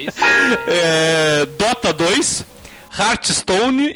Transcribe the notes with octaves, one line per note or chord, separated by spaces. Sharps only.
A#4 G#5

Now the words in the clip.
isso é. é. Dota 2, Hearthstone